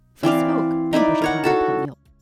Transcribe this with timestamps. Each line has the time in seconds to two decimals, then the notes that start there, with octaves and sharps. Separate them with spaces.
0.23 E3 C4 D5 F5
0.93 D#4 E4 B4 D5
1.22 A#4 C#5 F#5
1.44 F#4 A4 A5